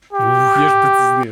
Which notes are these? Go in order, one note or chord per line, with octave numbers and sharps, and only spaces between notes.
G4